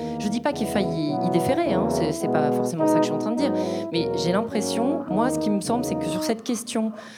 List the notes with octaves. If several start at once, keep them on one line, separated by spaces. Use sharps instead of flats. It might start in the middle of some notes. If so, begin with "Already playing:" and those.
Already playing: E2 D#3 A#3
E2 C#3 G#3 B3 E4
B2 F#3 B3
E2 C#3 F#3 A#3
B2 G#3 B3
B2 G#3 B3 D#4
D#4
G#2 F#3 B3 D#4
E4
E2 B2 F#3 A#3 A#4
G#2 F#3 A#3 C#4
E2 D#3 A#3 D#4
E2 C#3 F#3 A#3 D#4